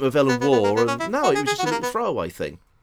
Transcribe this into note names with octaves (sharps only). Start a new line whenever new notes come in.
B3
B3
B3
A#3
B3
C#4
E4
F#4
G#4
G#4
F#4
B3
A#3
B3